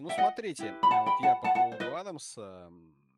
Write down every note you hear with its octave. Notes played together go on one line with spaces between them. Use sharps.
E5 G5
D#5 F#5
E4 G4 B4
B5
F#5 A5
G5 B5
F#5 A5
F#5 A5
F#5 A5
C5
B4 D#5